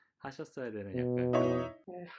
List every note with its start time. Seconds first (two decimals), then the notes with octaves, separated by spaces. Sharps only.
0.95 B2
1.33 D#4 E4 C#5